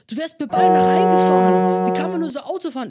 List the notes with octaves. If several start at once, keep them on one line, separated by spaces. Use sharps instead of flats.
F#3 A#4 F#5